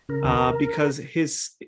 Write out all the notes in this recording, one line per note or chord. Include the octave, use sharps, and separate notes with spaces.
C#3 A#4
D#2